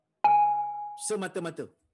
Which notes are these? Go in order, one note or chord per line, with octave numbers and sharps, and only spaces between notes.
G#5